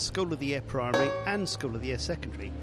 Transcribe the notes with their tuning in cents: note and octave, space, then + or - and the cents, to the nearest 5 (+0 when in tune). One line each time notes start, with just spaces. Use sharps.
G4 -40 C#5 +0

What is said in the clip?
School of the Year Primary and School of the Year Secondary.